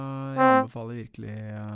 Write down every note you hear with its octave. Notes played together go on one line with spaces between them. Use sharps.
C4